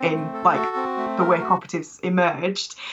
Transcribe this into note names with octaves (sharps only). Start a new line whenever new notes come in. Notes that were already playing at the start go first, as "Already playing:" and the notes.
Already playing: C4
A3
A4
F#4
C4
A3
A#4
F#4